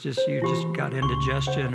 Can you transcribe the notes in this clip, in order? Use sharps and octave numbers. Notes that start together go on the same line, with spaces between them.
C5
E3 E4 G4 B5
C#2 C#3 C6 C#6
C5 F#5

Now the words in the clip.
just, you just got indigestion